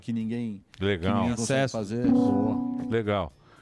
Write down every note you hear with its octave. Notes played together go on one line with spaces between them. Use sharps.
B3 C#4